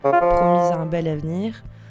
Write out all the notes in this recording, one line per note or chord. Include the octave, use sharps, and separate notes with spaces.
C#3
F4
F3